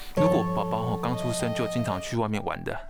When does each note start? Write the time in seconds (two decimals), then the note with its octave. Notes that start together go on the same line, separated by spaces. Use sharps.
0.17 G2 F3 A4 C#5
1.13 D#5